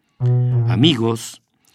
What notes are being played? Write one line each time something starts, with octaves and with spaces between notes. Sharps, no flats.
B2
A#2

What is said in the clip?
Amigos,